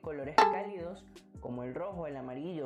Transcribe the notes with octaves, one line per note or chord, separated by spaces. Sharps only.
G3 G#4 A4